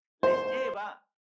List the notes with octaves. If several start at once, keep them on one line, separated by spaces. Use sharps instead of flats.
C5